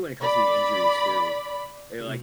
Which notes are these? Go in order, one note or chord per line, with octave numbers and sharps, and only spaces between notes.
D5 B5